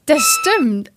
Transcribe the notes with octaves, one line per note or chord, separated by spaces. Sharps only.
E6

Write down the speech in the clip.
Das stimmt.